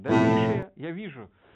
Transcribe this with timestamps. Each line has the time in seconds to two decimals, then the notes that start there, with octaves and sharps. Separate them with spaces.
0.08 E1 E2 A2 C3 F3